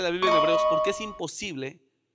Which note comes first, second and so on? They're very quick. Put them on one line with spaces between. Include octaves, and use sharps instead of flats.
C#6 D#5 B5